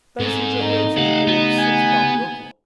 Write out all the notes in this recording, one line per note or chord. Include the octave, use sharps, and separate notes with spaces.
G#2 C4 A4
D#4
C#3 A3 G4 F5 F#5
B3
G#5